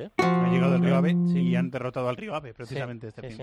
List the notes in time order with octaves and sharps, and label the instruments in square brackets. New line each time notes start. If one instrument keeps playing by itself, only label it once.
[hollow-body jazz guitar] F3 F#4